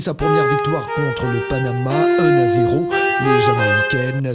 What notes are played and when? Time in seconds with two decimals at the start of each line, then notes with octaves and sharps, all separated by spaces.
0.20 G#4
0.88 A#4
1.21 G4
1.89 F4
2.91 G4
3.24 G#4
3.58 C5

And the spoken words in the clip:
sa première victoire contre le Panama 1 à 0. Les Jamaïcaines